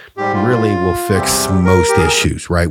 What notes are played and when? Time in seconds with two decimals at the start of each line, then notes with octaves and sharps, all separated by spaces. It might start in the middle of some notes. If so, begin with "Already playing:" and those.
0.17 G#2 G3 G4
0.34 F4
0.50 F4
1.15 E2 C3 E3 G3 G4
1.65 A#4
1.89 G4
1.98 G#4
2.05 A#4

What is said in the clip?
really will fix most issues, right?